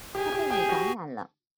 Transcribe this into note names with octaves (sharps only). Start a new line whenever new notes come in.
G4 G#4
G4
G4 G#4
F#4